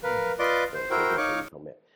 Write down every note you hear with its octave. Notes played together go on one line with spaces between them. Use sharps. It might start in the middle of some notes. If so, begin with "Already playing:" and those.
A#4 B4 F5
F4 B4 D5 D#5 C6 D6
C5
E4 F#4 A#4 C5 G5
D#4 C#5 F5 C#6 D6